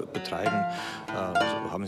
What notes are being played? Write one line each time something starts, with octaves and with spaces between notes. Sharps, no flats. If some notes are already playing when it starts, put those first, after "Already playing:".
F#3
F3 F5
A2
A2
F5
A2 D5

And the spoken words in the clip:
betreiben, so haben